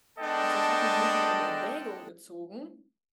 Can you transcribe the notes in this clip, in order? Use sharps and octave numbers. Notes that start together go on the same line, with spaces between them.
G#3 B3 D4 A4 D#5 G5